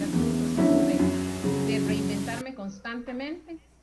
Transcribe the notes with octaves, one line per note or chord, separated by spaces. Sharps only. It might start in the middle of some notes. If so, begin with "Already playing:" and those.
Already playing: E2 D3 F#3 C#4 E4
E2
D3 F#3 C#4 E4
F#2
C#3 F#3
F#2